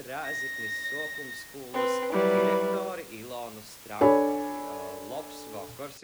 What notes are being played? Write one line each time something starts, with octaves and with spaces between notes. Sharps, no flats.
A#6
C4 B4
F#3 G3 E4 B4
D4 A4 C#5 D5 G#5 B5